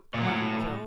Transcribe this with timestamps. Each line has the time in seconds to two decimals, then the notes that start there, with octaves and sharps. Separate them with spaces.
0.14 A#2
0.22 F#3
0.29 A2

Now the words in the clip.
pernah maksudnya Oh.